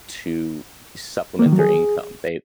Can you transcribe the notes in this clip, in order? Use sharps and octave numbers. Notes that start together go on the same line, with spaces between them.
A#3
D#3
F#3
G#4